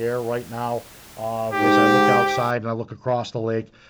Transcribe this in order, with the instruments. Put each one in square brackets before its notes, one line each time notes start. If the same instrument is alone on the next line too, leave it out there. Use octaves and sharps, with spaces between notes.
[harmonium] G#2 [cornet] G4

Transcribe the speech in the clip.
air right now uh, as I look outside and I look across the lake.